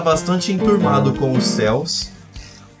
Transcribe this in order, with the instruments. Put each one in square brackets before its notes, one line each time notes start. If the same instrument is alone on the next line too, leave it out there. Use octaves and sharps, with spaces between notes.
[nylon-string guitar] F3
F3
D3 F#3 A3 G4 A4
G#2 G#3 A#3 F#4 B4 A5
D#4
C3 F3 G3 G#3 A#3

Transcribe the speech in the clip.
bastante enturmado com os céus.